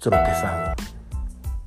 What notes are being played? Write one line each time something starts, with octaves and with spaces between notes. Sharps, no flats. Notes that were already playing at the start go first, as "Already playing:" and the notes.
E2 E5 F#5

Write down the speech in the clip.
tropezado?